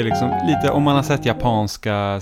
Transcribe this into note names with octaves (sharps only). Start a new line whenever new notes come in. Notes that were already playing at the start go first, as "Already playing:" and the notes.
Already playing: G#3
F#2 F5 G5
F#5 G#5
G#1 F5 G5
D#3
C4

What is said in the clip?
är liksom lite, om man har sett japanska